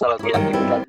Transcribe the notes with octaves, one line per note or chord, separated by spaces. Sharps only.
E4 A#4
D#3 F#3 G3 A#3
G3 B3 C4 E4 F4 G4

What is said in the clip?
salah tuh. Lagi belajar,